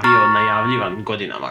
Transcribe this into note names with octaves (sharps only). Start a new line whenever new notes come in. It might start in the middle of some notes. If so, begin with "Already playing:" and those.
A#5 C#6 F6 A6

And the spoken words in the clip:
bio najavljivan godinama